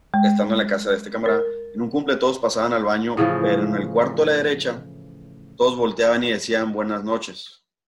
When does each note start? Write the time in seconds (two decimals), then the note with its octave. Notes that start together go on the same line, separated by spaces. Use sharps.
0.14 G#3
1.26 A#4
3.17 A2 C#3 E3 F3